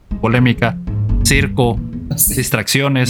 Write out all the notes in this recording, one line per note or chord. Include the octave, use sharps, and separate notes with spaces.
G#3
C#3
F3
G#2
F#1
A#2
G2
A#1
E3
E2
C#3
G#3